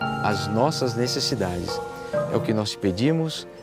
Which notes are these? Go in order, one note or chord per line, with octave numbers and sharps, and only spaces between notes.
A1 C#3 A3 G5 G#5 E6 F6
A#4 B4 G#5 C#6
C#3 E3 G#3 D5 C6 D#6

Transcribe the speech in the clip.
as nossas necessidades. É o que nós te pedimos